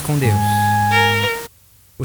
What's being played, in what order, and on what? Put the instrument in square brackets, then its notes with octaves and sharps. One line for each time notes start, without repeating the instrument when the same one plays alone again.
[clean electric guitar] G#2 [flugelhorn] G#5
[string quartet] A#4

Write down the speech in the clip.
com Deus, o